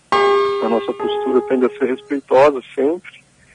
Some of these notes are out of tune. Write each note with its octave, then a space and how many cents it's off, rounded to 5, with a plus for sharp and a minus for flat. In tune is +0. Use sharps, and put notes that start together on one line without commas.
G4 +40 C#6 -40
G#4 +0 A5 +0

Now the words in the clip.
A nossa postura tende a ser respeitosa sempre,